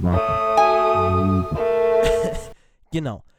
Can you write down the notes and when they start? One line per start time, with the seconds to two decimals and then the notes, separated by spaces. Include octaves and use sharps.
0.12 A3 C#5 D#6
0.57 F#4 G#5
1.55 A3 A#4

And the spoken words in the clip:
Schwach. Noob. Genau.